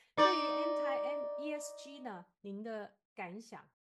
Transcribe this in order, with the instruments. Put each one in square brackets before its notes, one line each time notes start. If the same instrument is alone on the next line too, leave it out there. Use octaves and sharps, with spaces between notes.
[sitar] D#4 D5